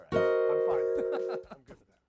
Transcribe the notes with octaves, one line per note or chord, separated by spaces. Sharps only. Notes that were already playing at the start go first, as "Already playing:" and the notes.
F#4 A#4 C5 D#5